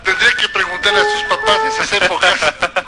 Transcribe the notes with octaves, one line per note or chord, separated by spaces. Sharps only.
F#6
A6
G#4
A4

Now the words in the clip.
Tendría que preguntarle a sus papás de esas épocas.